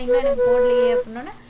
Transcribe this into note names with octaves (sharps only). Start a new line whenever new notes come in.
B4
C#5
B4